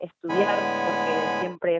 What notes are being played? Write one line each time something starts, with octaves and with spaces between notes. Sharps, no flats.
A2 D3 G#3 B3 G#5 B5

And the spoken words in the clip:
estudiar, porque siempre